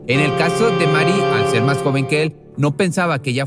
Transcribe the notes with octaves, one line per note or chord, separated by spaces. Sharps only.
C#3 F3 G4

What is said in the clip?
En el caso de Mary, al ser más joven que él, no pensaba que ella